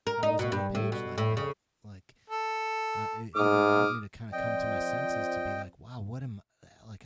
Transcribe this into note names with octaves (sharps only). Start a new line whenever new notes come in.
A#4
D#4
B2
G2
A2
B2
A2
C#3
A4
G#2 D6 D#6 F6
F3 C4 D5 D#5 G5